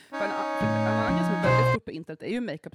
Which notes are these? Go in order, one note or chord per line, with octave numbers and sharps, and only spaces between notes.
C#4 D#4 C#5
A2
F3
B1 C5